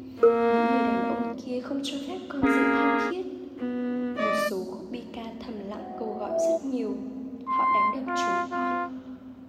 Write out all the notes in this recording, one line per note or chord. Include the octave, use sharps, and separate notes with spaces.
A#3 A#4
A#3 C#4 G#4
B3
D5 D#5
C4 F#4
D#5 F#5
B5 C#6
E3 E4 G#4
A3
C6
F4
F4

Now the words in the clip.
Những người đàn ông kia không cho phép con giữ thanh khiết. Một số khúc bi ca thầm lặng cầu gọi rất nhiều. Họ đánh đập chúng con.